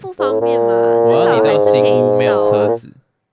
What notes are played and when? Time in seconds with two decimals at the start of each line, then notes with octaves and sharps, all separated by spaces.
0.19 G#2
0.30 A2
0.41 A#2
1.35 A2
1.50 G#2
1.66 G#2
2.68 A#2